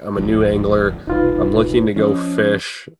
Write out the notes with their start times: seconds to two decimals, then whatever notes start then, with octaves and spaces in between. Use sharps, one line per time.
0.17 D1 G#1 F3
1.07 E1 C2 D#4 F4 B4
1.96 F3 C#4 D#5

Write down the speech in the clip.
I'm a new angler. I'm looking to go fish.